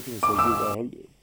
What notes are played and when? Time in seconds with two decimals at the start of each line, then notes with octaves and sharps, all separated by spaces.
0.23 D6
0.39 E6